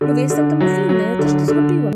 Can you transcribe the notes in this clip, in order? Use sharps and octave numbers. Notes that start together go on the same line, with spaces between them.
D3
D3
F#3
F#3
D3
D3